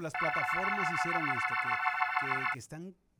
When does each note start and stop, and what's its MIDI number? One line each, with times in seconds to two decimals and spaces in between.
0.14 2.54 78
0.14 2.54 81
0.14 2.54 84
0.14 2.54 85
0.14 2.54 88